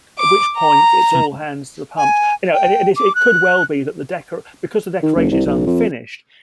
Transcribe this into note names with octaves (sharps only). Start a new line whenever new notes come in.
D6
A#5
G#5
G5
D6
F#6
D#3
F#1
C2
B1
F2